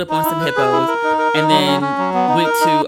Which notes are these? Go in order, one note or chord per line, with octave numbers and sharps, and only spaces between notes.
D#4
E4
B4
G#4
E4
A#4
D#4
A#4
D#4
F#3
C#4
C#4
F#3
B3
D#4
A#4
D#4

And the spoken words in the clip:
up on some hippos and then went to